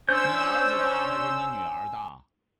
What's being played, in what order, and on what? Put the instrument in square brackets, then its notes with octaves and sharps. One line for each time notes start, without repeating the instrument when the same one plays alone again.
[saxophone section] C#4 D4 [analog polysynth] C5 E6 [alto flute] G#5 [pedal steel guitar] G6